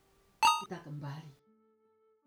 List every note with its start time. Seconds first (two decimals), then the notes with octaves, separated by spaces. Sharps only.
0.43 A5 A#5 D#6